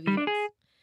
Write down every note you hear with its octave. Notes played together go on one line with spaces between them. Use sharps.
G3
D4
G#4